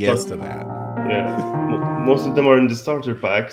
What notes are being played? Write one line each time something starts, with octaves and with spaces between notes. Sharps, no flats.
G3
A#1
A#1
A#3
F4
D#3
D#3
A#3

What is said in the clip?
yes to that? Yeah, most of them are in the starter pack.